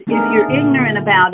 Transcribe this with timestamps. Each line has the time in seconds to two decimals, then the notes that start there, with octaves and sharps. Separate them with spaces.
0.07 A3 B3 D4 D#4 G#4 A#4
0.49 A#2 D3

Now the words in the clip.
if you're ignorant about